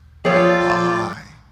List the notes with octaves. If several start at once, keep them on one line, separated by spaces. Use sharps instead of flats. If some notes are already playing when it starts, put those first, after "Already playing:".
F3 F4 G#4 A4 C#5 D5 G5